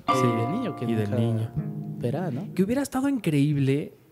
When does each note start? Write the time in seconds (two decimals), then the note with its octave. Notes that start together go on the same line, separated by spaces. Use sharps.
0.08 A#2 D4 C5 D#5 F5 B5 D6
1.56 D3 D#3 G#3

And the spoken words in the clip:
Y sí, del niño que y del niño. verá, ¿no? Que hubiera estado increíble